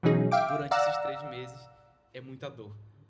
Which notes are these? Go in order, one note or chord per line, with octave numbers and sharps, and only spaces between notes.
B2 E3 F#3 C#4 D#4 G#4
E5 F5 G5 D6
D5 F5 F#5 A#5 E6